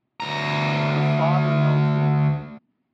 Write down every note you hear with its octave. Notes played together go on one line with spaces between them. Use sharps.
D2 A#5